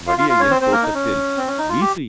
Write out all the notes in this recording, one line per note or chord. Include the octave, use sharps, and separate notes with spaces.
F4 F5
F4 F5
F4 F5
C#4 C#5
C4 C5
C4 C5
A#3 A#4
D#4
C#4
C4
C#4
D#4
F4
G4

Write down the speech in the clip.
வடிய என் தோட்டத்தில் வீசு